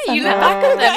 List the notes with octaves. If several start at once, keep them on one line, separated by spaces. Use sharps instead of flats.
G3